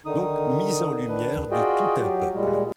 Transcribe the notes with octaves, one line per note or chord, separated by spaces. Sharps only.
D3 D#3 D#4 D#6
D#3 D4 B4
F4 F#4 G#4 D5 D#5 G5
F#3 G4
A#2 G3 G#3